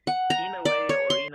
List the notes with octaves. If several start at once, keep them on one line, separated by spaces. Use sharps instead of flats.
F#5
A#5
D5
C#5
C6